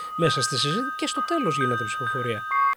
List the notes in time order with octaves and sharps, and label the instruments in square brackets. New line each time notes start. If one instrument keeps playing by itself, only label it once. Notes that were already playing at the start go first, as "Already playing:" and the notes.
Already playing: [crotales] D#6
G6
G6
D#6
G6
G6
C#6 C7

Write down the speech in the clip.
μέσα στη συζήτηση και στο τέλος γίνεται ψηφοφορία.